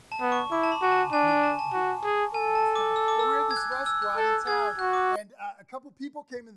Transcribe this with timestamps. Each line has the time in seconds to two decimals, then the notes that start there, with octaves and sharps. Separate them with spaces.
0.12 A5
0.21 B3
0.32 C#6
0.51 E4 D6
0.63 A5
0.72 B5
0.82 F#4 G#5
0.92 A5
1.12 D4 G#5
1.28 G#5
1.43 A5
1.59 A5
1.73 F#4
2.04 G#4
2.34 A4 G#5
2.55 A5
2.76 D6
2.96 E6
3.08 D6
3.19 E6
3.51 G#6
3.57 F#6
3.72 F#6
3.86 E6
4.02 F#6
4.17 A4 F#6
4.47 G#4 G#6
4.78 F#4 F#6
4.93 D6